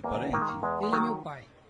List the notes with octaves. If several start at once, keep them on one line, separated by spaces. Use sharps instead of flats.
E2 A#3
D#3 A#3
G#3
A#3
E2 G#3
G#3
D#3 F#3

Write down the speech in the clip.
parente? Ele é meu pai.